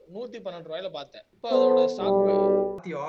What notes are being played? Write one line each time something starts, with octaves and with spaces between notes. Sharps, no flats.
B3 A4 C5
B1 G3